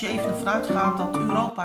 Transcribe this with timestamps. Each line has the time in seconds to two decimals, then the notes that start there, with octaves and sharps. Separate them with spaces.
0.10 A2
0.18 D5
0.23 A#3 D#5
0.39 A#3
0.54 D4 C5
0.68 F#3 D5
0.79 D6
0.84 G3 C6
0.99 D4
1.14 D3 D6
1.29 G3 D6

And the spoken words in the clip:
je even ervan uitgaat dat Europa